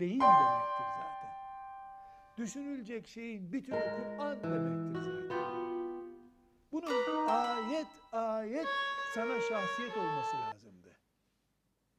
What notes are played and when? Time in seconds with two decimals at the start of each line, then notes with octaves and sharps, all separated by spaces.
0.20 D5 G5 C6
3.71 G#3 A#4
4.43 E3
4.95 F#4
5.30 B3 F4 G4
6.86 B4 A#5 D6
7.07 D#4
7.28 G5 E6
7.44 B5
8.64 C#5
9.13 A#4
9.55 C#5
9.91 A4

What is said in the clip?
beyin demektir zaten. Düşünülecek şeyin bütünü Kur'an demektir zaten. Bunun ayet ayet sana şahsiyet olması lazımdı.